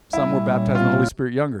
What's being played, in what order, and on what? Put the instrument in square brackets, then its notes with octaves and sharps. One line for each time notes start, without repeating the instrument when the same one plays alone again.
[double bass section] A#2 G3 A#3 C#4 [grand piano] E4
[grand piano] F4